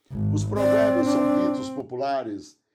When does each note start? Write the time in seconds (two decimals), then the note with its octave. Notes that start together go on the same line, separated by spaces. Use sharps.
0.12 G#1
0.58 C4 D5
1.05 D4